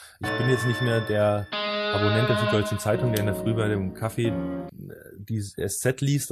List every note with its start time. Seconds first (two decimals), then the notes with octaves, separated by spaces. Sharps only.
0.24 B1 A2 D#4 A4 C#5 F#5 A6
1.53 G#3
2.94 A1 F#3 D#4
4.25 D#2 F3 C#4